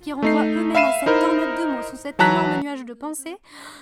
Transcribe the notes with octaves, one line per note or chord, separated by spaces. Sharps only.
A3 D#4 C7
E5 F5 B5 C7 D#7 E7
D#4 E4 A#4 C5
E3 F#3 A5 A#5 F#6 B6